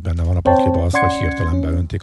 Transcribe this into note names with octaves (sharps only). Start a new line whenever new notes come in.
C4 C5 C#5 G5 A5
C#4 D5 F#5 C6 G#6 C#7
C#4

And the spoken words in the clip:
benne van a pakliba az, hogy hirtelen beöntik